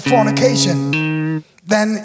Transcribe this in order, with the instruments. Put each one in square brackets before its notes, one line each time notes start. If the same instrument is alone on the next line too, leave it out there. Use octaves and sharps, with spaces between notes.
[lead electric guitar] C#3
D#3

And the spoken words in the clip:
fornication than